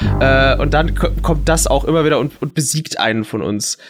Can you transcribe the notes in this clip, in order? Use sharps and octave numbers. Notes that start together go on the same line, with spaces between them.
G1 F#2